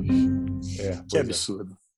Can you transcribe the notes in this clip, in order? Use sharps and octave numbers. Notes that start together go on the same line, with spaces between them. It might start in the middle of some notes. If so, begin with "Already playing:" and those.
Already playing: G1 F#2 C#3
C4